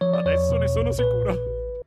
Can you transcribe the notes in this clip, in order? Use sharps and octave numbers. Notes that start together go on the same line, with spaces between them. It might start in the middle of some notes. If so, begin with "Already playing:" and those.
F3 C#5
D5
E2 C#5
B2
B1
A#2 B4
A#1
A1